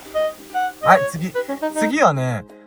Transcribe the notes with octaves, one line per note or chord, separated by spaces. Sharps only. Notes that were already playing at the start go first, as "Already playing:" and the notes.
D#5
F#5
D#5
C#5
B4
C#4
D#4
D#4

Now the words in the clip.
はい、次。次はね、